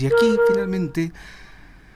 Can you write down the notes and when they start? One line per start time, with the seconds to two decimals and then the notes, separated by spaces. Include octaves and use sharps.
0.10 A#4
0.35 A#4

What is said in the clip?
Y aquí finalmente